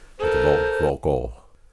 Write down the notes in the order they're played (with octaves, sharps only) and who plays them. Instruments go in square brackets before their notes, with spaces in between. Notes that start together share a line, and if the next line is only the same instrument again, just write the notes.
[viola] A4 A#4 [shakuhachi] C5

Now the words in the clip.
altså hvor, hvor går